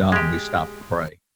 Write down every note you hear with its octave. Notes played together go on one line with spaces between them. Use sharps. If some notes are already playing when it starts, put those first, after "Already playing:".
G#3 G4